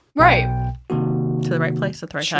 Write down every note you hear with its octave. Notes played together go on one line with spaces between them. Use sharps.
B1 B2 G5
C3 D#3 A#3 F#4